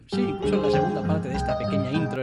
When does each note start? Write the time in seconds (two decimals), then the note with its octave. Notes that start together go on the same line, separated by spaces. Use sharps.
0.12 G#2 G3 G4
0.42 D2 D3 G3 G#4
0.53 C5
0.64 G#4
0.73 F2 D3 G#3 G5
1.04 G2 F3 G#3
1.34 C2 B2 G#3 G5
1.49 D#5
1.64 G#2 G3 D#5
1.94 B2 G#3 G5